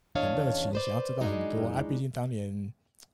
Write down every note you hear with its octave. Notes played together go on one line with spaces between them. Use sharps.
E2 C#4 D4 C#5 D#5 F5
B4 C5 D5
E3 F#3 G#3 D4 D#4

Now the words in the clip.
很热情，想要知道很多啊。毕竟当年